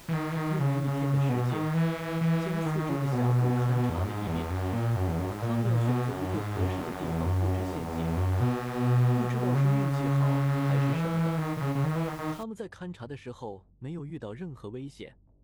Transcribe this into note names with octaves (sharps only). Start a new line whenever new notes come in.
E3
D#3
E3
D#3
C#3
C#3
B2
D#3
E3
E3
D#3
C#3
B2
E2
F#2
G#2
E2
F#2
A#2
F#2
E2
F#2
G#2
A#2
A#2
B2
F#2
G#2
F#2
E2
F#2
E2
F#2
E2
F#2
B2
C#3
E3
D#3
D#3
C#3
C#3
D#3
E3
D#3
D#3